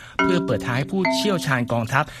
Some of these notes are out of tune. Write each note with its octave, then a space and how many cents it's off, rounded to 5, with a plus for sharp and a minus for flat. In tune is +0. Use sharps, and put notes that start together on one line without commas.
F#3 +0 C#4 +0 G4 -25
C4 +0 E5 +0